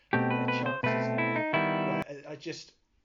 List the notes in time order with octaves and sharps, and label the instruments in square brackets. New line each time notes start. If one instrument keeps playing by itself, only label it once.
[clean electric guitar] B2 A3 C4 G4
B4
B4
C5
B2 A3 C4 B4
E4
D#4
D#3 G3 B3 E4